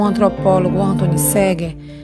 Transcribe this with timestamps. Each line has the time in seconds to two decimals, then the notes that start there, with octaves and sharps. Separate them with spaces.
0.05 A#3 G4
0.29 C4
0.37 D3
0.52 A#3
0.68 D3
0.76 A#3
1.00 D3 C4
1.23 C4
1.31 G3